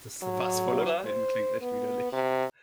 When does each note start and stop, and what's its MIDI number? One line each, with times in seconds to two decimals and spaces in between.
0.23 0.92 54
1.06 1.61 72
1.61 2.10 59
2.13 2.45 48